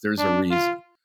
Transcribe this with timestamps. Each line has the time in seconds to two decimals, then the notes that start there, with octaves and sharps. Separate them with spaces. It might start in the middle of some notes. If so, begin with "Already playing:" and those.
0.18 D4
0.51 F4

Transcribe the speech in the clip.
There's a reason.